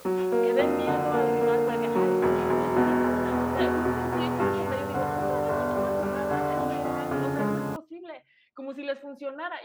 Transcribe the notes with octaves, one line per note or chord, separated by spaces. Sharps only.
F#3
A#3
F2
D3
A#3
A#3
A#3
F#3
E1
E1
B2
E1
E2
B2
B2
E2
G2
G2
D3
G3
G1
G3
G3
D3
F2
F2
C#3
G#3